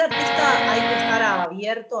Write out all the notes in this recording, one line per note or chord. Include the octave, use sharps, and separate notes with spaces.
A#3 C#4